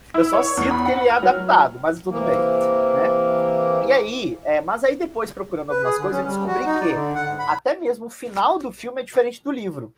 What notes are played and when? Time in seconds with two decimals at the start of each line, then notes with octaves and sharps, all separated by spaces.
0.14 E4
0.33 C#5
0.57 E2
0.71 B5
0.86 F#5
1.10 F6
1.23 F#3
2.08 C3 E3 A#3
5.70 B4
5.84 G#4
5.97 D3
6.11 C#4
6.25 G3
6.47 F#4
6.65 D#4
6.80 D5
6.93 D3
7.15 F#5
7.27 G#2
7.39 B5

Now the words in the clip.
Eu só cito que ele é adaptado, mas tudo bem, né? E aí, é, mas aí depois procurando algumas coisas, eu descobri que até mesmo o final do filme é diferente do livro.